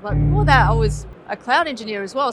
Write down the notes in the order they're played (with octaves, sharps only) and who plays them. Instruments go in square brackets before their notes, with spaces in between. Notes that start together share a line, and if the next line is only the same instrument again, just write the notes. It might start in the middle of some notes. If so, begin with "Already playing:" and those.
[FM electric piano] A1 D3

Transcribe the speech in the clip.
But before that, I was a cloud engineer as well.